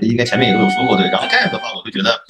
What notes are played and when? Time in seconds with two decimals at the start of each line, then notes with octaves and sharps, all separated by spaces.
0.28 F#5
1.20 G5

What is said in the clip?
应该前面也都有说过对。然后 gap 的话，我会觉得